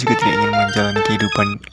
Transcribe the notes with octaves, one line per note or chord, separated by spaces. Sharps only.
A4
A#4
F5
G6
A4
G#6
D#6